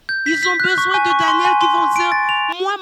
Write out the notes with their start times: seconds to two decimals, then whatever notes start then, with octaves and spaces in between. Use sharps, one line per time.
0.09 G6
0.26 B6
0.43 B6
0.60 F#6
0.78 C#6
0.94 G#5
1.10 C#6
1.28 C6
1.45 G#5
1.61 C6
1.78 C6
1.96 D7
2.12 A6
2.29 F7